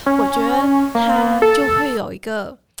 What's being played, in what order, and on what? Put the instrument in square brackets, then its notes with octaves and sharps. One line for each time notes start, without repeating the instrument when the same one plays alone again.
[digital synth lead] C#4
A#3
A4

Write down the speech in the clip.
我觉得它就会有一个